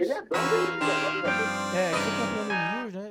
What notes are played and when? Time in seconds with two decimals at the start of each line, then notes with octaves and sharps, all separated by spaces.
0.34 E2 C#4 F#4 A#4 B4 F5 E6
0.81 A#2 D#3 D4 G4 C5
1.25 G2 F3 C4 D5 G5
1.93 G2 C#3 E3 A#4 B4 D#5
2.50 G3 D#4 G#5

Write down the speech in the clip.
Ele é dono de Leeds agora, meu amigo. É, ele foi campeão no News, né?